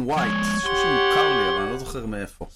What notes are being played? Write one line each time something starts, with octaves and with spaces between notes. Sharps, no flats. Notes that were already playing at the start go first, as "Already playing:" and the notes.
F3 G#3 C#5
G4 F#5 C6